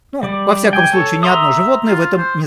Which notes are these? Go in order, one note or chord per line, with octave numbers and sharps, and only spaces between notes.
G3 D5
G5 G#5
A4 C#5
E5 A#5 C6 D#6
F4
C5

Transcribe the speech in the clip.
Ну, во всяком случае, ни одно животное в этом не